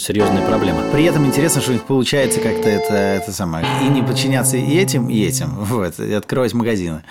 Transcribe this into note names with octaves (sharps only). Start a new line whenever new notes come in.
A1 D3 F#3 A3 C4 A4
F2 A#3 A4
F5
C3 G#4 A5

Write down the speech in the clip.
серьезные проблемы. При этом интересно, что у них получается как-то это, это самое, и не подчиняться и этим, и этим, вот, и открывать магазины.